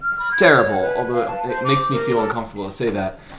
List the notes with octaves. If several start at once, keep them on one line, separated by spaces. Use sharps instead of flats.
F6
B5
G#6
C#5
F#5
B4
F5
A5
C5
D6
A#4
A4